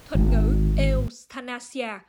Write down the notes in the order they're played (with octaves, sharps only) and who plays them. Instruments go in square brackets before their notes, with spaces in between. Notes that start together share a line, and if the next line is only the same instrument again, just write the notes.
[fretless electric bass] G#1